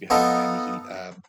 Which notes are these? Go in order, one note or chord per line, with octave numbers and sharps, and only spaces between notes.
B3 D#4 F4 A4